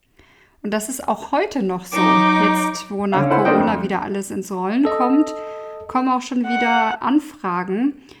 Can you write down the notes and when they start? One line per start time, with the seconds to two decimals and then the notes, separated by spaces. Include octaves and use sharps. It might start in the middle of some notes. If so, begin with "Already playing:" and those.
1.93 F#3 D#4 D6
3.12 D3 C#4 F5
3.30 E4 A4 C5 F#5 B5 C6
3.45 A3 A#3 D4 C5 D#5 G5
3.58 F2
4.85 A4 D#5
6.47 F#5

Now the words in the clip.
Und das ist auch heute noch so. Jetzt, wo nach Corona wieder alles ins Rollen kommt, kommen auch schon wieder Anfragen